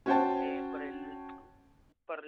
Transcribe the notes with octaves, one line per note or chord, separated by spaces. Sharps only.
C#4 F#4 C5 G5 A5